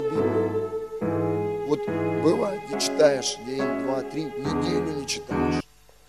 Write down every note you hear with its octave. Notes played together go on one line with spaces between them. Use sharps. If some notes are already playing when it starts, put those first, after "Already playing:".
Already playing: A4
G#2 F#3 B3 E4
G#2 E3 G#3 G#4
G#2 E3 G#3
G#3 C#4 F#4 C#5 E5
G#3 C#4 F#4 G#4 C#5 E5
E2 D3 G#3
E2 D3 G#3 F#4